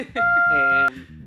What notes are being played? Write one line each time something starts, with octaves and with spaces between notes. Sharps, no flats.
F5